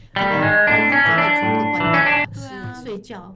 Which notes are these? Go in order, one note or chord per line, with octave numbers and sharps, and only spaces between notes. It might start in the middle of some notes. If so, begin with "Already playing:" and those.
G3
D#3
G#3
A2 D4
C#4
E3
D4
A2
E3
C#4
D4